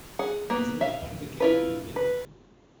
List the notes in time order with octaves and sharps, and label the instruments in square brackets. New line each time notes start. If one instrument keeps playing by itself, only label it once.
[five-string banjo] G#4 F#5
A#3 B3
E5 F5
E4 F4 B4
B4